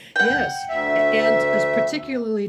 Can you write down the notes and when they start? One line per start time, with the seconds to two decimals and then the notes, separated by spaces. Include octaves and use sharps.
0.16 F#5 G5
0.70 D2 E5